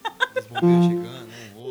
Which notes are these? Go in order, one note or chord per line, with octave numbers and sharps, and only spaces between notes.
F3